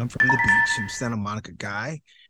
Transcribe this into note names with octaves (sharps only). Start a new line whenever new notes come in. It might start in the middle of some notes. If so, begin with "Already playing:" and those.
A6
A#5
B6
A6